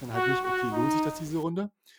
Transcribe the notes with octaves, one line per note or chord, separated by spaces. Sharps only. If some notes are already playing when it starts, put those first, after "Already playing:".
F#4
F#4
D#4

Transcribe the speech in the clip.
dann halt nicht, okay, lohnt sich das diese Runde?